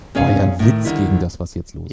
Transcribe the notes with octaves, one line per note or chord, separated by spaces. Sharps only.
E2 C#4 G#4 C#5 F5 G#5
A2 D#3
D3 D#3 G3 E4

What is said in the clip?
war ja ein Witz gegen das, was jetzt los ist.